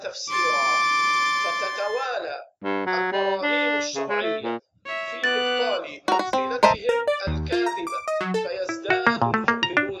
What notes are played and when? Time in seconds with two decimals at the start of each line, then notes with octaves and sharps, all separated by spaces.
0.31 C6 D6 A6
2.63 G2
2.86 F#3
3.12 G3
3.42 D4
3.95 C#3
4.09 G#3
4.22 A3
4.43 A#2
4.86 C#5 E5
5.24 B3 D6 F#6 A6
6.08 F#4 A#5
6.19 F#4
6.33 C4
6.63 A#4 C5 D#5 E5 A5
6.89 A#4
7.07 D5
7.27 D#2
7.52 F4
7.66 A#5
7.87 D6
8.08 D#5
8.21 F#3
8.34 A4
8.69 E4
8.90 F#4
9.07 A#3
9.22 A#2
9.34 A3
9.48 A#3
9.63 A#5
9.77 D4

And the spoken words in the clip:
تفسيرا. فتتوالى البراهين الشرعية في إبطال أمثلتهم الكاذبة فيزداد المؤمنون